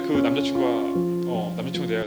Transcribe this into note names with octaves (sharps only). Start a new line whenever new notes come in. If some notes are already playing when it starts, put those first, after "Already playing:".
Already playing: C#4 F4
C#4
F4
F3
F3
F3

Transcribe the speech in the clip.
그 남자친구가 어 남자친구 내야